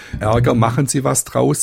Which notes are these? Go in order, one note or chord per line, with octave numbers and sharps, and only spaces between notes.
D3
A2
B2
D3
B2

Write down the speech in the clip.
Ärger, machen Sie was draus.